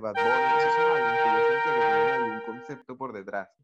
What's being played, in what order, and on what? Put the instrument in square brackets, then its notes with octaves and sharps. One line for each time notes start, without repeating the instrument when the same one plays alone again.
[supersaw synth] A#4 G5